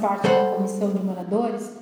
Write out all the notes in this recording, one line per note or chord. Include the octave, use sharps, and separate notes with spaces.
G3 A4 C5 F#5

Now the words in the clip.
parte da comissão de moradores.